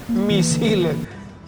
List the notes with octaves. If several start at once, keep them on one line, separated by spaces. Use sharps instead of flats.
A#3
E3
D3